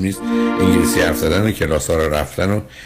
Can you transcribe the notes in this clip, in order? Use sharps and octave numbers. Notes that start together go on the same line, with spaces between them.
A#3 D4 F4 A#4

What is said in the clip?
نیست. انگلیسی حرف زدن و کلاس ها رو رفتن و